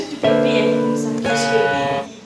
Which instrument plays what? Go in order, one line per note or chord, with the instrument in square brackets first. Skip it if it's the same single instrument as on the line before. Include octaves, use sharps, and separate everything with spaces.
[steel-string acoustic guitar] D3 C5 [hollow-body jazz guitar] A#3 E5 [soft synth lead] B4
[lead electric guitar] C#5 F5 [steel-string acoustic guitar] G#5 [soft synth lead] F#6